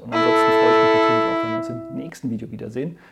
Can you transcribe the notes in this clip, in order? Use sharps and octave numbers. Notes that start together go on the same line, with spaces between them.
E4 A4